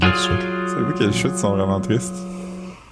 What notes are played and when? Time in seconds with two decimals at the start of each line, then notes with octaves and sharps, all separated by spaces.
0.02 F#3 F4 G#4 D5 F6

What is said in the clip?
dire tout de suite. là. C'est vous que les chutes sont vraiment tristes.